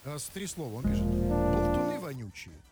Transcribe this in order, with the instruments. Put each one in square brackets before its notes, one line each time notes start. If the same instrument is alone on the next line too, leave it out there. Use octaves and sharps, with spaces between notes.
[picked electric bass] E1 E2 G#3 [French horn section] A#2 F3
[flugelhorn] D4